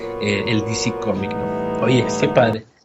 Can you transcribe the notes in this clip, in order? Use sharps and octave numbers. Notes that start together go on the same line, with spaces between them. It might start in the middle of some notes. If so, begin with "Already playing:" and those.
Already playing: A#2 F#3 B3
A2 E3 G3 B3 D#4